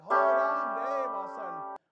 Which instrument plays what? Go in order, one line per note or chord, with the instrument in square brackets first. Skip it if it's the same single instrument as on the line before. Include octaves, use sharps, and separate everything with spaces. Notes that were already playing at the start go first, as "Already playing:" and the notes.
[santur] G3 A3 C#4 G4